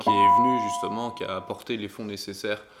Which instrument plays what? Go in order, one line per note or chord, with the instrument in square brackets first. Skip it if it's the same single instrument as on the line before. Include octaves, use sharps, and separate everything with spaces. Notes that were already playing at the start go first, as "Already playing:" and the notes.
[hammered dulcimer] F5 B5